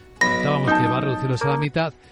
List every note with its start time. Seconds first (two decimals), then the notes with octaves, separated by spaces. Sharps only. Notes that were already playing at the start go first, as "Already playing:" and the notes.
0.21 B1 B5 A#6
0.68 D#4 A5 G6
1.41 A#3